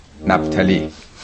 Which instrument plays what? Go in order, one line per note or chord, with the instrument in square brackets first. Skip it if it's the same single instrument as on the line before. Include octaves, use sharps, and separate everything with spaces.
[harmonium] D#2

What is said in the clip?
نبتلی.